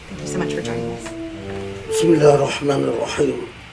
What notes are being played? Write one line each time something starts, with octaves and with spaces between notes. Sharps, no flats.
D2
A#2
E4
G2
A4